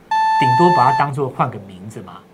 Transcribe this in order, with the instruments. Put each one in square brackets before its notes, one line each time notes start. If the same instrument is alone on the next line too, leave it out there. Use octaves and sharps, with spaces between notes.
[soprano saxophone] A5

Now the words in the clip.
顶多把它当做换个名字嘛。